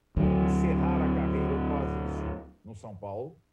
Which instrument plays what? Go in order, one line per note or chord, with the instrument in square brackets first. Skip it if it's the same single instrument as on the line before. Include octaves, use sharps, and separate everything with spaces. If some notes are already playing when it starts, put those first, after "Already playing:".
[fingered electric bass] D2 F#3